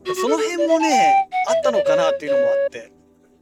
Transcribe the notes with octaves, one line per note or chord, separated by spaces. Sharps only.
F#4
F#4
A4
A4
D5
E5
A5
G5
F#5
E5
D5
D5
C#5
C#5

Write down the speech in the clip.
その辺もね、あったのかなっていうのもあって、